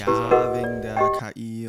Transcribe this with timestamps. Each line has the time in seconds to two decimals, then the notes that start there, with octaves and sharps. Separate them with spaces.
0.07 E4 G4 B4
0.31 F#4 G#4 A#4 B4 D#5 F#5
0.64 D5
0.97 G4 D#5 G5